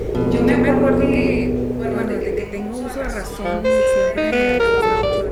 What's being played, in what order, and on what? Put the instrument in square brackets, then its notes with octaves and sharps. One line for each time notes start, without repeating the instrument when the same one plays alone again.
[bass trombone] F2 [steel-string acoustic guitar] B2
[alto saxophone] F3
C5
D#4
B3
A#4
A4
D5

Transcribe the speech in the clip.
Yo me acuerdo que, bueno, desde que tengo uso de razón, siempre me han gustado mucho las